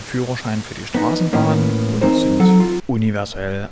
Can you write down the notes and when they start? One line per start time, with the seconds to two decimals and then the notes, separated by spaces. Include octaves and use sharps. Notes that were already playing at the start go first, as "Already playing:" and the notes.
0.95 B3 D#4
1.33 A2 E3 A#3 B3 C#4
2.01 E3 C4 D#4 A#4 C5
2.40 F#3 A4 F#5
2.60 F4